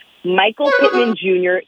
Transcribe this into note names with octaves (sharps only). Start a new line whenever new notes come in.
C#5
B4
G#4
F#4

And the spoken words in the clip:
Michael Pittman Jr.